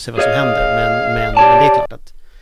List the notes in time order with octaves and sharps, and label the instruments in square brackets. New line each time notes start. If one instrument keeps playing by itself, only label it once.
[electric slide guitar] G#4 C#5 D#5 [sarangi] F5
[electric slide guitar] G4 C#5 A5 [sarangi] D5